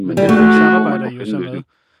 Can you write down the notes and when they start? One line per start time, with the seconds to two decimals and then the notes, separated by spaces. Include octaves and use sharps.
0.17 G3
0.28 A3 F#4